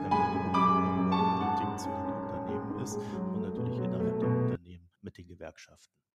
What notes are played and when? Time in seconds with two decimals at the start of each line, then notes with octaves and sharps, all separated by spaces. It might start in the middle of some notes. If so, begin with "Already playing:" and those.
Already playing: F#2 D3 G#5
0.11 G#3 G#5 B5
0.33 F#2
0.54 F#2 B5 D6
0.76 F#2
0.97 F#2
1.12 A5 C#6
1.20 G#3
1.40 G#2 F#5 A5
1.62 G#2
1.84 C#4
2.05 C#4
2.27 C#4
2.48 G#3
2.70 G#2
2.92 G#3
3.13 F#3
3.35 A3
3.57 B2
3.78 F#3
4.00 A3
4.22 B2